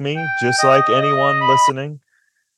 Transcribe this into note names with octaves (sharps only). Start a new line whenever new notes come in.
G5
D#5
D#5
B5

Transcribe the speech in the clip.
me, just like anyone listening.